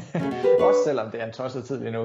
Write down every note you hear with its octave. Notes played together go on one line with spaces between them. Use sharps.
C#3 A3 C#4
B2
G4 A#4 B4
D4 B4 C#5